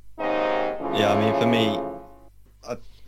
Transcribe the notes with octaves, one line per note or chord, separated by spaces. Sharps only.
D#2 G#2 C#3 C4 D#4 D#5
C#3 E3 F3 A3 C#4